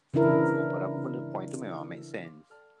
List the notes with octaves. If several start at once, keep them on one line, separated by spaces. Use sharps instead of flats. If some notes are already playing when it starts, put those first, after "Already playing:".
C#3 E3 D4 E4 A#4